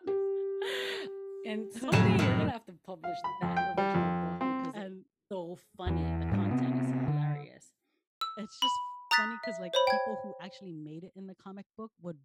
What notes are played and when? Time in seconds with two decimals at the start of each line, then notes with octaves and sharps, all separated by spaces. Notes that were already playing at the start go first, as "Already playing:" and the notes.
0.07 G4
1.92 F1 A2 C#3 F#3 E7
2.19 F#2 A2 D#3
3.04 F5
3.24 B5
3.42 F2
3.57 G5
3.77 G3
3.94 F2
4.41 C4
5.86 E2 E3
6.32 G#2 G3 A#3 D4
6.51 C3 B3 C4
7.08 D3
8.21 E6
8.62 B5
9.11 A#5 D#6 F#6 A6 B6
9.43 E5
9.74 C5 C#5 B5
9.87 G5 G#6